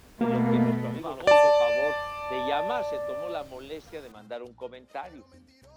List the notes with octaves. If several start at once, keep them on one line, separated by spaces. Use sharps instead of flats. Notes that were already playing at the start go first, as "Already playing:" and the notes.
B2 A3 A#3
D5 A5